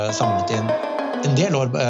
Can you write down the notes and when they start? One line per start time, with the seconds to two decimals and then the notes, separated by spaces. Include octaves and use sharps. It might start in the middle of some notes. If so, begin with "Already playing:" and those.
0.09 E4
0.23 F4
0.54 E4
0.69 D#4
0.83 D4
0.99 C#4
1.13 B3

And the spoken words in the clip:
samlet inn en del år